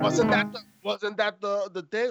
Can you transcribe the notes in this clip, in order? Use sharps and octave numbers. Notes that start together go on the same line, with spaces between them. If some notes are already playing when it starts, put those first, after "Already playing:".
Already playing: C3 D#3
A3
G#3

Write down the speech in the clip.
Wasn't that the wasn't that the the thing?